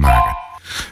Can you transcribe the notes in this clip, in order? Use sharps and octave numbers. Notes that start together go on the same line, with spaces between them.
F5 F#5 A5 B5 C6